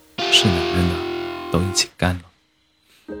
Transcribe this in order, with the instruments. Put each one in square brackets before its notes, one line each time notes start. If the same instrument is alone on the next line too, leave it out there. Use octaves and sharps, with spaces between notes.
[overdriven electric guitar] F4 G4